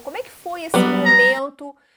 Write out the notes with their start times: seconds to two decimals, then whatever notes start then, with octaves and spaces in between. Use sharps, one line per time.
0.74 F#3 G3 B3
1.05 A#5